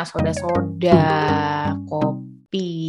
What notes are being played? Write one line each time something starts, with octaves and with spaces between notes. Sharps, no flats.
F2 C#3 G3 A#3 D#4 D#5
C#5
C5
G2 G3 C#4 A#4
G2 G3 C#4 F4
G4
G#4
G2 G3 C#4 A#4
G2 G3 C#4
C3 G3 C4 D#4